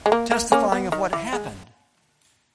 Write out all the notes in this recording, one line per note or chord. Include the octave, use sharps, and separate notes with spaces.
G#3
A#3
A#3
A#3 C#4
B3
D#3
E3
G#3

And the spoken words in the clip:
testifying of what happened.